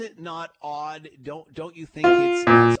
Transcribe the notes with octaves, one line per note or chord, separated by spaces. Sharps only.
F4
A#2